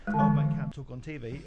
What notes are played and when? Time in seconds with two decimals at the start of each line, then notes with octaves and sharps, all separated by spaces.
0.07 G#3
0.14 D3
0.20 E3